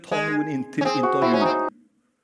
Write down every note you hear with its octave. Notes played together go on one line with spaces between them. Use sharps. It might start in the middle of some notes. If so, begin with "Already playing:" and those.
G#3
C#4
C4 G#4
F#4
C4 E4
C#4
C4 D#4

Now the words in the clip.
ta noen inn til intervju